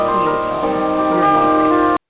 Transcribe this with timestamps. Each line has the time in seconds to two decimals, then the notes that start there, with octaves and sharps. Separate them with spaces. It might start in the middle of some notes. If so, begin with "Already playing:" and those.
Already playing: A#2 G3 D#4 D#5
0.08 C5
0.26 A#4
0.62 D#3 G3 C4
0.99 G4
1.11 A#4
1.22 G4
1.34 A#2 A#3 D#4
1.65 G4
1.71 F4